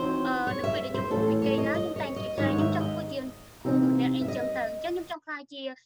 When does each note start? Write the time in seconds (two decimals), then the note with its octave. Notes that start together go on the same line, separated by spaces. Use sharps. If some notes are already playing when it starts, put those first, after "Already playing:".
Already playing: E3 C4 D#4 F#4 C5 C#5
0.47 C#5
0.64 E5
0.94 C5
1.10 A2 E3 A3 C#4 A4
1.42 C#5
1.58 D#5
1.74 D#5
1.96 C#5
2.16 D#5
2.38 G#2 D#3 G#3 C#5
2.58 E5
2.80 D#5
3.65 C3 E3 C4 D#4
4.21 E5
4.28 D#5